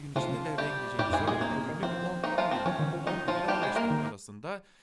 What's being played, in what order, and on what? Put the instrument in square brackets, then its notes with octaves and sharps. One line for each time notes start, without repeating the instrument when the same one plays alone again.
[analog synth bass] C#3 [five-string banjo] F3 F4
[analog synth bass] C#3
[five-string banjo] G3 G4
[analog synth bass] A#2 [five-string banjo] G3 G4
[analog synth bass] F2
[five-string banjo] G#3 G#4
[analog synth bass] G#2
[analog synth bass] A#2 [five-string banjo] G#3 G#4
[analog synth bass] C3 [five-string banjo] A#3
[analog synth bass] C#3
D#3
[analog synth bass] F3 [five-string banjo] C4
[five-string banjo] D#3 D#4
F3 F4
C4
[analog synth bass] F3 [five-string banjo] C#4
[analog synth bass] D#3
F3
[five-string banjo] D#3 D#4
F3 F4
G3 G4
G#3 G#4
A#3 A#4
[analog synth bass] D#3